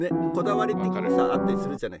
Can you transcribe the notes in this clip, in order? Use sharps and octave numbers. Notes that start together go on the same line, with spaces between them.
E3
B3 F#4
F#3
C#4 F#4 B4
G3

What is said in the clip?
ね、こだわり的にさ、あったりするじゃない。